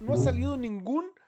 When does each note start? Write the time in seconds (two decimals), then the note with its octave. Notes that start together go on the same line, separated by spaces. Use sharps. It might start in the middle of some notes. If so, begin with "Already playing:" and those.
0.08 A#2
0.14 B2
0.19 C#3
0.25 F2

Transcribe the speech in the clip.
No ha salido ningún